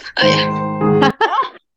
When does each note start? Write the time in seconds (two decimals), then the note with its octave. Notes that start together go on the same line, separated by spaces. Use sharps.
0.21 G#2 D#3 C5
0.81 G#2 D#3 G#4